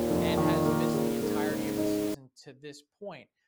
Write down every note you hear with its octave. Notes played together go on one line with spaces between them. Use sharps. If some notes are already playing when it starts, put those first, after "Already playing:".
Already playing: D#2 A#2
F1
D#3
A#3
C#3
G#2 A#3
C#3
D#4